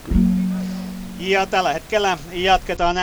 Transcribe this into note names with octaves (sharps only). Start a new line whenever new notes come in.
F#3 A#3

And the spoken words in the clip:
kyllä. Ja tällä hetkellä jatketaan